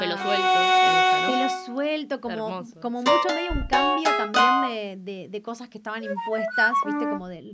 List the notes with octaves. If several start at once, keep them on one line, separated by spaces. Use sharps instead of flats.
F#4 F#5
C5 D5 A#5
F5 A5
F#4 C#5 G#5
G#4 E5 G#5
D#5 F#5 C6
C#5
A#5
E5
F#6
C#6
D4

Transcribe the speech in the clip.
Pelo suelto en esa, ¿no? Pelo suelto, como, Hermoso, como sí. mucho medio un cambio también de, de- de cosas que estaban impuestas, viste, como del